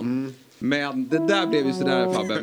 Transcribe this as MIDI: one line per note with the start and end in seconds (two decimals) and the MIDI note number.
1.12 1.58 64
1.61 2.29 54